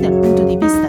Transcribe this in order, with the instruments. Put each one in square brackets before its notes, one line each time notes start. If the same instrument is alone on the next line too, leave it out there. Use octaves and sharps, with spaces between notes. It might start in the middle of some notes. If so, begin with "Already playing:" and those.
Already playing: [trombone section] F#2 C#3 F#3
[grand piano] D#4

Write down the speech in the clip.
dal punto di vista